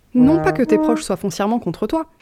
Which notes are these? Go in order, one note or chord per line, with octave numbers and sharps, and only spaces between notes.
D#3
D#4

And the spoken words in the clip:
Non pas que tes proches soient foncièrement contre toi,